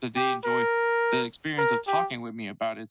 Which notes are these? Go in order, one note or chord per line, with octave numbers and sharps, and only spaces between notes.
G4
A#4
A#4
G4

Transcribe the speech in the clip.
that they enjoy the experience of talking with me about it.